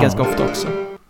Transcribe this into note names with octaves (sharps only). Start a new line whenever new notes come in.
G3 A#3 D4 F4 A4
G#3
G3
G#3
G3
G3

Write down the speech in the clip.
ganska ofta också.